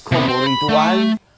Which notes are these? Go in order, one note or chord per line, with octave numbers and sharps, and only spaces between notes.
C3 B3
C4
B5
A3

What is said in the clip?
como ritual